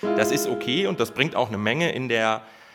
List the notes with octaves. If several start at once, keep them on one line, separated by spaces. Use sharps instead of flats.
G#3 E4 F4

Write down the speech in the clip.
Das ist okay und das bringt auch eine Menge in der,